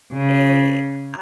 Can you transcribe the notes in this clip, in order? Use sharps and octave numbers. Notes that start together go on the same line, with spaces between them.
C#3